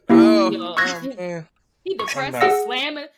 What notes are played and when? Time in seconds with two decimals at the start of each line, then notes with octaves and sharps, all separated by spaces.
0.10 A#3 E4 G4
0.77 C#6 E6 F#6 G#6 A#6
2.00 C#6
2.41 G#4 F#5 E6 A#6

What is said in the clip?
Oh, Yo. oh man. He depressed. He's slamming.